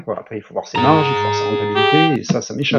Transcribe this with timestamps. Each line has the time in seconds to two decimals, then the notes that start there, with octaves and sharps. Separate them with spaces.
0.76 G#4 A#5
1.76 G4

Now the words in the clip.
Quoi. Après, il faut voir ses marges, il faut voir sa rentabilité, et ça, ça m'échappe.